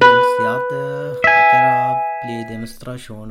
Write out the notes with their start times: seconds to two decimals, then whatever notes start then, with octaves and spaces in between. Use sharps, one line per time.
0.01 B4
1.24 E5 G#5